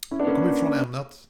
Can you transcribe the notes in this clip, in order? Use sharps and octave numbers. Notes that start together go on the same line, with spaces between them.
C#4 E4
B3 D4
A#3 C#4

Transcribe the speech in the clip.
jag kommer ifrån ämnet,